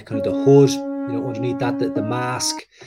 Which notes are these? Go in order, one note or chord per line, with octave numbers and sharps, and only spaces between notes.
C#4
D#4